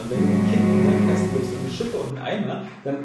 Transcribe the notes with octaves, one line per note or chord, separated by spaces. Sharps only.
G#2 F3 F#3 G#3 F#4